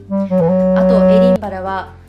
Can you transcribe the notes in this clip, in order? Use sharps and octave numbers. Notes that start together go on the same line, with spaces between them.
G3
F#3
E3
F#3